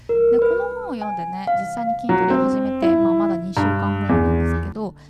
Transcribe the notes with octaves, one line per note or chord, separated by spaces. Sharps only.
A#4
B4
G#5
F5
F#3
C4
E4
G2
E2